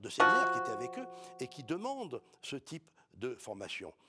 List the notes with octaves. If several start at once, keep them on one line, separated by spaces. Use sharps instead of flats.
F3 F#4